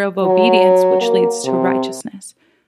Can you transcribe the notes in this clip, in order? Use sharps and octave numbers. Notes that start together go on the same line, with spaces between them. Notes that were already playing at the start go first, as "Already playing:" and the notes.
F#3
A#3
C3